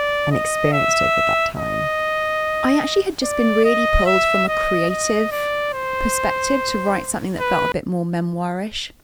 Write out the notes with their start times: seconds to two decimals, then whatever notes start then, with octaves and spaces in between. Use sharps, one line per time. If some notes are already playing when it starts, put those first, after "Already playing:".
Already playing: D5
0.31 D#5
0.73 E5
1.56 D#5
3.23 D5
3.65 D#5
4.06 E5
4.48 D#5
4.90 D#5
5.31 D5
5.73 C5
7.40 B4